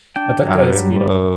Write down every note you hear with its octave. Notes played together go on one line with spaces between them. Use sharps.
D4 G5
F#3
G3
G3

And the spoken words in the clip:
A tak to je nevím, hezký, no.